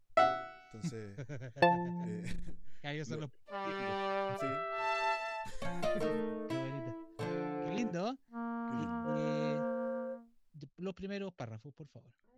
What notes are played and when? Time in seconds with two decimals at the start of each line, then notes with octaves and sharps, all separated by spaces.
0.17 E5 F#5
1.62 F3 A5
3.50 G3 D5
4.38 G4 E5
4.79 A5
5.62 F3 C#4
5.83 F4 D5 D#5
6.00 A3 D#4 A#4
6.50 E4
7.19 D3 F3 D4
8.31 A#3
9.05 C5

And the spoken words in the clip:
Entonces, ellos son lo- los lo- sí, Qué bonito. Qué lindo. Qué lindo. Los primeros párrafos, por favor.